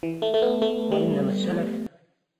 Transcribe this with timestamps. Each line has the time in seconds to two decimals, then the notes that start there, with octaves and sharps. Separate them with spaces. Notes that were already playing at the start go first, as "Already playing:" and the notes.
0.03 E3
0.22 A3
0.34 A3
0.42 B3
0.62 A3
0.92 G3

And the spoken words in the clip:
وإنما السلف